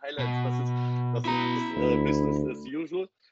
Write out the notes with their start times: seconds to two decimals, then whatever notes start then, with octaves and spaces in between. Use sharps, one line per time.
0.19 B2
1.25 B2 E4 A#5
1.76 D2